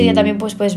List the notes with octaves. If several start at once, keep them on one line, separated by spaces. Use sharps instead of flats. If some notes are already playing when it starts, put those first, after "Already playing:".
Already playing: F#2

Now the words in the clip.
día también pues, puedes